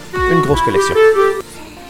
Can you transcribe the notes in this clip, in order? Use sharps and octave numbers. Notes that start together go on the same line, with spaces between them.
F#4
E4
G4
A4
G4